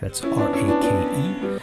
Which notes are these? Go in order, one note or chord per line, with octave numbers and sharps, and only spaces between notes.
C#4 E4
B3 D4
C#4 E4
B3 D4
B3 D4
G3 B3